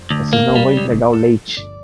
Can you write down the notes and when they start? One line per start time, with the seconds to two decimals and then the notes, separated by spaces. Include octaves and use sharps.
0.10 D2
0.33 A#3
0.56 G3
0.77 C#2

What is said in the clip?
vocês não vão entregar o leite.